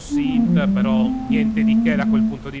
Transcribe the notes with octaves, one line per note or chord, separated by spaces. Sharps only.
D4
C4
A#3
F3
G3
A3
C4
A3
A3
A#3
G3
A3